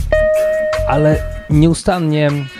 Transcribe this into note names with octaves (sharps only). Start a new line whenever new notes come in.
D#5